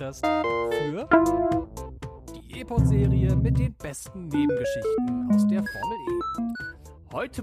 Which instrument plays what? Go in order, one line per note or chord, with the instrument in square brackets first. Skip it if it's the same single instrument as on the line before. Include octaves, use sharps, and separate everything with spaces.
[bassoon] D#4 [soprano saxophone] F5
[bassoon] A#2 [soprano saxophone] C6
[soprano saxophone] A4
[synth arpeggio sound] E4 F4
[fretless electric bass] C#2 B2 E3 C4
[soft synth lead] D4
B4
C#5
A4
B3
G#3
G#6
A#5
F4
E6
A#3
F#6